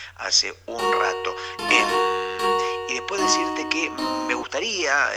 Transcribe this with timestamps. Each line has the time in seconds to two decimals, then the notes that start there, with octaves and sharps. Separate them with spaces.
0.79 F#4 A#4
1.59 F4 A4
1.68 D#4 F#4
1.79 F4 A4
1.89 F#4 A#4
2.39 F#4 A#4
3.18 D#4 F#4
3.98 C4 D#4